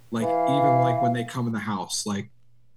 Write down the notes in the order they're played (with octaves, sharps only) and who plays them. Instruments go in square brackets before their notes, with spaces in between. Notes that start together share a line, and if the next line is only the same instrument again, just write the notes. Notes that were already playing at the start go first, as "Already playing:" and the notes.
[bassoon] E3 [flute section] F5